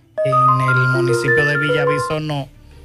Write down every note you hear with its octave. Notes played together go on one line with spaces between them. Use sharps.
D#5
D#6
C6
F6
F4
A#4
A6
F6
B4
C6